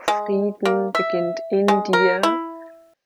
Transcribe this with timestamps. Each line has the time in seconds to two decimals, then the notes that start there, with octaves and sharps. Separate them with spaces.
0.08 G#3
0.65 A#3
0.95 E5
1.68 G#3
1.93 A#4
2.23 E4